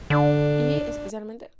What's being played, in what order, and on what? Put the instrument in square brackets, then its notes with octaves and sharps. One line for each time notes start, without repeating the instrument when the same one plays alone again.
[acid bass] D3 [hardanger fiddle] D4